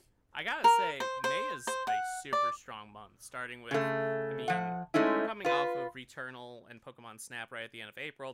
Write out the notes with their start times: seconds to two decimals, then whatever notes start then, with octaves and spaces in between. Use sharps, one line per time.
0.64 A#4
1.00 C5
1.24 C5
1.67 C5
1.87 F#5
2.33 D5
3.71 C#3 A3
4.48 F3 F#5
4.94 G#3 A3 C#4 D#4 E4
5.45 F4 B4